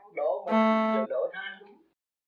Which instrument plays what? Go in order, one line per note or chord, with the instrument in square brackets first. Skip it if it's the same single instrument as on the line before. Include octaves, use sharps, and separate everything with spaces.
[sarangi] A3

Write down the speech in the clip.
độ mình rồi độ tha